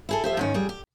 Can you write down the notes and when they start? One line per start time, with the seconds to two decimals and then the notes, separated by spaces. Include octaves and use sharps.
0.09 E4 G#4 A4
0.24 G4 C5 E5
0.37 G#2 D#3 C#4
0.54 F2 G3 G#4
0.69 G4